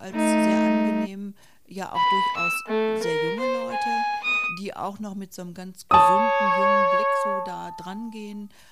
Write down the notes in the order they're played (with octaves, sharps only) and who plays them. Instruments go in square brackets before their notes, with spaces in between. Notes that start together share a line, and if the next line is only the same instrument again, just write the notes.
[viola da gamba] A3 D#4
[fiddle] B5
E6
A3
A#4
C5
G#5
D#6
[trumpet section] C#5 [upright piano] A5 D#6